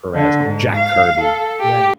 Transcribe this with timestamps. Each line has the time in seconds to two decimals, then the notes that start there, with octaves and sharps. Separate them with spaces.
0.15 D3
0.44 G#2
0.76 F5
1.22 A4
1.60 G4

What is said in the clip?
Perez, Jack Kirby, right.